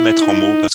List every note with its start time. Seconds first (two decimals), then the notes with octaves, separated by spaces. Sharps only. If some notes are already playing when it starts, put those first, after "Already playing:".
Already playing: E4
0.22 D#4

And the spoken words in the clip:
mettre en mots parce